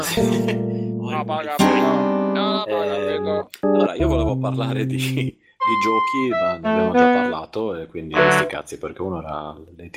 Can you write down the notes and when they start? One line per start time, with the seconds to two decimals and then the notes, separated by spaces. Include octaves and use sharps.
0.17 A#2 G3 A3 A#3
1.59 G3 B3 C4 D4 D#4 G#4
2.71 G#4
3.63 G3 D4 G#4
4.00 D2 E4
4.29 C3
5.61 C6
6.31 E5
6.64 A3
6.94 B3
8.14 D3 F#3 B4 E5 C6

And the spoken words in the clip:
Vedo. Ah, paga, Ehm, vedo. allora, io volevo parlare di, di giochi, ma ne abbiamo già parlato, e quindi sti cazzi, perché uno era Let